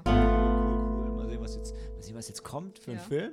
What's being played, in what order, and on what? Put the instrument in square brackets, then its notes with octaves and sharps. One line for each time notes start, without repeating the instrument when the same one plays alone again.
[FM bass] G#1 [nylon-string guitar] A3 B3 F4